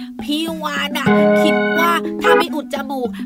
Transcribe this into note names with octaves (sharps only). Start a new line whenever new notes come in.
G#3 F#5
G#4 B4